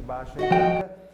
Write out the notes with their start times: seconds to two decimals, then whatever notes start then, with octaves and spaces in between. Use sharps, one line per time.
0.39 F#4 D#5 F#5
0.51 F3 G5